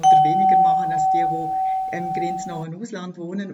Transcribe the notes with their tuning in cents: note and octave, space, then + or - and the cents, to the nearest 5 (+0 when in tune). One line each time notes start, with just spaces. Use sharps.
F#5 +45